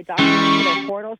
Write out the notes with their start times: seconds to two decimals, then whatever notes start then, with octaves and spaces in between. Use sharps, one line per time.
0.19 E3 G3 G#3 C#4 C#6